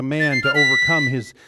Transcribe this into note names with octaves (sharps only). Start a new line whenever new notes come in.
A6
C7
F6
B6